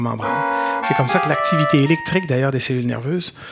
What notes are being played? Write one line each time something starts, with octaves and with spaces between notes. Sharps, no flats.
A#3 C#4 B4
F5 G5 A5 C#6
G4 G#4 F5 G#5
D5 E5
A#5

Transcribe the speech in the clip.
membrane. C'est comme ça que l'activité électrique, d'ailleurs, des cellules nerveuses